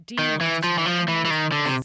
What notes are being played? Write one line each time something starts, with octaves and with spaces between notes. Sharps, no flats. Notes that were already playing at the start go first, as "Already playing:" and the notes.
D#3
E3
F3
E3
F3
E3
E3
D#3
D3
C3